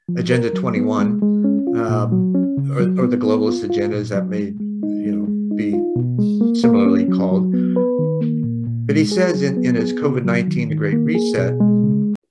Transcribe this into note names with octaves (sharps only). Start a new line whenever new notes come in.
F3
A#4
F#3
B3
G#3
G#3
C#4
F4
A#2
F#3
C#4
C#3
F#3
B3
B3
F4
F4
A#2
F#3
G#3
G#3
D#4
G#3
G#3
D#4
F4
B2
G#3
A#3
A#3
C#4
F#3
F#3
B3
B4
D#3
A#3
A#2
A#2
G#3
G#4
F#3
B3
G#4
C#3
F#3
D#3
D#3
A#3
G#4
B2
G#3
C#3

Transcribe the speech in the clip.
Agenda 21 um, or, or the globalist agendas that may, you know, be similarly called. But he says in, in his COVID-19, the Great Reset,